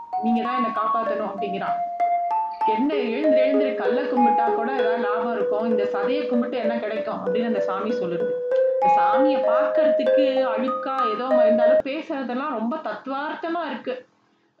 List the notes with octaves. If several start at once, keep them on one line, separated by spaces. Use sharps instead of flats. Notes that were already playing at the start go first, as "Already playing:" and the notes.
Already playing: A#5
F#5
C#6
C#6
D5
F5
F5
F5
A5
A5
G#4
D#5
G#4
B4
G#5
G#4
B4
B4
B4
B4
B4
D5
D5
D5
B4
D5
B4
B4
C5
G#5
C5
D#5
D#5
C5
G5
D#6
D#6
D#5
D#5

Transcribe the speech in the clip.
நீங்க தான் என்னை காப்பாத்தணும் அப்படிங்கிறான். என்ன எழுந்து எழுந்துரு கல்லை கும்பிட்டா கூட ஏதாவது லாபம் இருக்கும். இந்த சதையை கும்பிட்டு என்ன கிடைக்கும் அப்படின்னு அந்த சாமி சொல்லுறது இந்த சாமியை பார்க்கறதுக்கு அழுக்கா ஏதோ இருந்தாலும் பேசுறதெல்லாம் ரொம்ப தத்துவார்த்தமா இருக்கு.